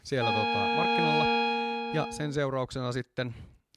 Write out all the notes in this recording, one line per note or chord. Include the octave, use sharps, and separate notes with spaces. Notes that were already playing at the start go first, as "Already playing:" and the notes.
A#3 G#5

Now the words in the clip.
siellä tota, markkinalla. Ja sen seurauksena sitten